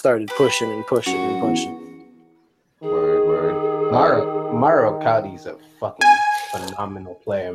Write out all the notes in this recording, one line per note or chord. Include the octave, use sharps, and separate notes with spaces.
G4 B4
F#2 F#4
E2
D#3 G#4
G#5